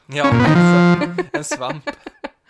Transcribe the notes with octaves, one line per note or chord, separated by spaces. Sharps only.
C#4
A#2
B3
D#3
F3